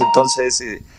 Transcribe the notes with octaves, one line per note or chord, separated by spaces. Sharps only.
A#5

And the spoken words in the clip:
Entonces, eh,